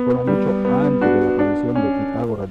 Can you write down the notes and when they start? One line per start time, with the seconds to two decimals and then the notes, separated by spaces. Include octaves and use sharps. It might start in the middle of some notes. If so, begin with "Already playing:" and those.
Already playing: B3
0.27 G3
0.65 B3
1.01 D4 F#4
1.39 D4
1.75 C#4